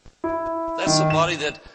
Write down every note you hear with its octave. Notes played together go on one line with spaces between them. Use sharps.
E4
D#3
E7